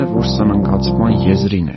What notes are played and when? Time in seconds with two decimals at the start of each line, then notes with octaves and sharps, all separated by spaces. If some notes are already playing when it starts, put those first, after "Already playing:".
Already playing: F3
0.16 C2
0.40 C2
0.63 C2
0.86 F3
1.10 C2
1.33 G3